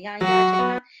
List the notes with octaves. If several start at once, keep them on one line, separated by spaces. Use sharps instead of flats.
F#3 F#4
B3